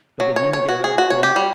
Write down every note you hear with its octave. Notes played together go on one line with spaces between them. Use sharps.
F#3
C#5
C#5
F#4
G#4
F#4
C#5
G4
G3